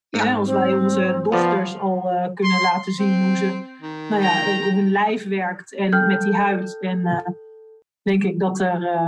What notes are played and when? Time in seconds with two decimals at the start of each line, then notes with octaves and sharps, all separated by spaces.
0.14 G#2
0.45 C4
1.32 F3 B3 D5 F5
2.44 C6
2.99 C4
3.82 D#3
4.18 G5 A#5
5.93 A4 G5 F6 G6